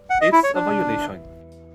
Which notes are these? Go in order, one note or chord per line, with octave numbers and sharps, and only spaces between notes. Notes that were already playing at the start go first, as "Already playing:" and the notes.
F#5
D#5
E4
C#5
D4